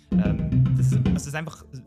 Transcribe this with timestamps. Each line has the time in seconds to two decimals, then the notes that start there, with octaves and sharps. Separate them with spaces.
0.12 F3
0.25 D#3
0.39 D#3
0.52 C3
0.65 C3
0.79 C3
0.92 G#2
1.05 F2